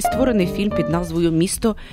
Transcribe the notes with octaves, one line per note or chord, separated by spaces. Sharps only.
F5
D#2 D#5
D3 G3
D#2 D5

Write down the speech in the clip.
Створений фільм під назвою Місто,